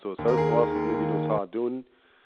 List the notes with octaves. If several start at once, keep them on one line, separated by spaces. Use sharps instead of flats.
D#2
A#4
D#3 G#4
A#4
D#3
D#2
D#2
D#3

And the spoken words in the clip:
So, das was, was mir die das tun,